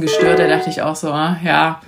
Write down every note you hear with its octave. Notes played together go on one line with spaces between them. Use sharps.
A4
D#5
F#4
F#5